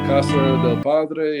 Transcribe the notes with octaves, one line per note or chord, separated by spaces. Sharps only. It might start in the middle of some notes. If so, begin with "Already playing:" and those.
Already playing: G2 D3 E4
A2 E3 D4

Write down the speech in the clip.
casa del Padre,